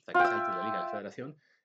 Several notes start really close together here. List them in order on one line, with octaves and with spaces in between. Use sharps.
F4 G5 E5